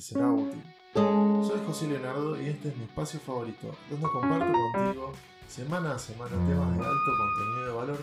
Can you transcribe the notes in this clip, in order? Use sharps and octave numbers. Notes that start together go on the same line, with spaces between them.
C#4
G#3 C#4 A4
C#6
C#4
F4
A#5
G3
F2
D#6